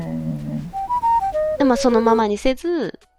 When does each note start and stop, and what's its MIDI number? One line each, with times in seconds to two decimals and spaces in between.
0.74 0.88 79
0.89 0.98 83
1.02 1.18 82
1.21 1.32 79
1.34 1.55 75
1.58 1.71 72
1.75 1.86 73
1.88 2.04 71
2.04 2.19 69